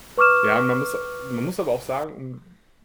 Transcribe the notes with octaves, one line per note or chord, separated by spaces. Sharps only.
B4 C#6 D6 F6 E7